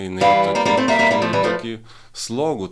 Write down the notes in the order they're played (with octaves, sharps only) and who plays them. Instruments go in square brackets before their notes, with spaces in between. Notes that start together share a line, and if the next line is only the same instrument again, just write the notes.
[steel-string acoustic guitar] E3 G3 [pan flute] F5
[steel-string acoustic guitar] G3 A#3
G3 A#3
A3 C4
[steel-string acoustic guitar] G3 A#3 [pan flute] E5
[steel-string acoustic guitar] G3 A#3
G3 A#3
F3 A3
E3 G3
F3 A3